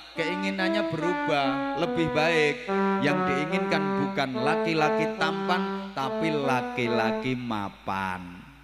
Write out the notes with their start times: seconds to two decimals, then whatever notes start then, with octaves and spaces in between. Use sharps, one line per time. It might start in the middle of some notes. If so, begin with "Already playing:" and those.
0.17 D4
0.59 E4
1.01 D4
1.42 C#4
1.84 B3
2.68 G3
3.09 F#3
3.51 G3
4.34 A3
4.76 A3
5.18 G3
6.02 A3
6.43 B3
6.85 A3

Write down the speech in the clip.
keinginannya berubah, lebih baik. Yang diinginkan bukan laki-laki tampan, tapi laki-laki mapan.